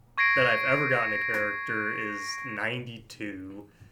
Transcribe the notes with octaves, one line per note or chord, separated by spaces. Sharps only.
C#6 G#6 A#6 C7 D7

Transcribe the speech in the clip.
that I've ever gotten a character is 92.